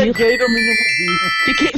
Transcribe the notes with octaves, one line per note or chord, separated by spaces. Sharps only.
B6
A#6
A6
D7
C7
E7
E6
B6
B6
E7